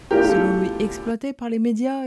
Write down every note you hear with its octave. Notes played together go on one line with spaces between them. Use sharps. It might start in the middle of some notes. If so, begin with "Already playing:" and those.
E2 E3 A3 D4 F4 G4 A#4
G4
F4 A4